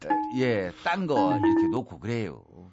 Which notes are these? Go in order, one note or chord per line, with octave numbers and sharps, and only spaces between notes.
D#4
D4
D#4
E4
E4